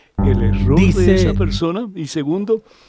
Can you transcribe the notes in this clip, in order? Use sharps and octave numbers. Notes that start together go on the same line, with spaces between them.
F#1 G2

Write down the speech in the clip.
el error Dice- de esa persona y segundo,